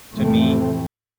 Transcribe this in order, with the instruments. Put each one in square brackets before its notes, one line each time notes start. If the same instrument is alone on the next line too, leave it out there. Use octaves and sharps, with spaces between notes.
[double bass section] F2 A2 C3 E3 A3 C4